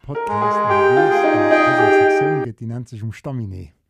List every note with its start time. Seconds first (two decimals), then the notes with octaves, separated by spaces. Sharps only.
0.15 A#4
0.28 G#3
0.41 G#4
0.69 G4 G5
0.97 F4
1.10 G#4
1.24 D#4
1.51 D#4 G5
1.78 G4